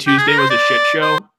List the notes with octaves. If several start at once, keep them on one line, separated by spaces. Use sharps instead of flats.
G4
G#4
A#4
C5
D5
C5